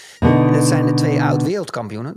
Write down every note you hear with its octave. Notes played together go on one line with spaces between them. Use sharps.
B2 D3 B3 D#4